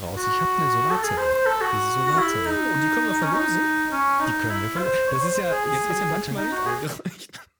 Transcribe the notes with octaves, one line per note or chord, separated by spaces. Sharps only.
F#4
A4
G#4
C5
C5
A4
F#4
F#4
E4
D#4
C#4
D#4
C#4
D#4
E4
C5
C#5
C5
C5
G#4
G#4
D#4
F#4
G#4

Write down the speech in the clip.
raus. Ich habe eine Solarzelle. Diese Solarzelle, Oh, die können wir verlosen? die können wir verlosen. Das ist ja, Jetzt ist ich ja gar kein manchmal, Bild eingereicht.